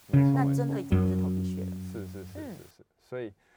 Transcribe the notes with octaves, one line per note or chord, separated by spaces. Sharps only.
C#3
F#2